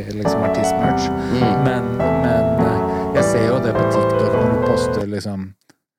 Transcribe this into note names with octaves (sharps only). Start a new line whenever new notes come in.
F#2 F#3 A3 D5
E5
E5
F#5
E2 C3 G3 F#5
B2 G3 F#5
E2 C3 E3 A3 E5
E5
F#2 F#3 A3
A2 E3 G3 D5
A2 E3 G3 C5
C5
B4
E2 B2 A3 B4
C5
B4